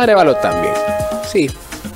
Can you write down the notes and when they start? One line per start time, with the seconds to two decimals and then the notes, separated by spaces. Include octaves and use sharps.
0.12 G#4 D#5